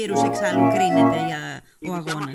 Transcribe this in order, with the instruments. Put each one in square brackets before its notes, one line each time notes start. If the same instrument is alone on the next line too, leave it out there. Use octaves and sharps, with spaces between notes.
[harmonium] A#2 A#3 C#4 G#4
G#4
D#5
A#2 A#3 C#4 E5
E5
F#5
A#2 A#3 C#4 E5
E5
F#5